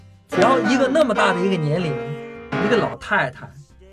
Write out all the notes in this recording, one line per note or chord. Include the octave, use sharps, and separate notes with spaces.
C3 F#3 A#3 B3 C#4 D4
B2 F#5 F#6
A#3 A#4 C5 G5 B5 D#6
A#3
C#3 A#3
G#1 C#2 C3 D#3 G#3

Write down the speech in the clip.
然后一个那么大的一个年龄，一个老太太，